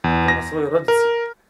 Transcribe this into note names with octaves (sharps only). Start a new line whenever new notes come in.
E2
A#6
A#4